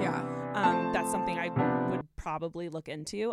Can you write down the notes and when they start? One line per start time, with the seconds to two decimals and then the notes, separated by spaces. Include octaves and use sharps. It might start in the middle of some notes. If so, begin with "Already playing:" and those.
Already playing: C3 E3 B3 D4
0.63 F3 A3 C4 A5
1.56 C3 F3 B3 D4